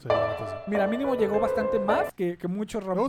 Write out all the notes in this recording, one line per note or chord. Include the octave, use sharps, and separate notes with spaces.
D5
E5
D5
B4
A4
C5
B4
C5
D5
E5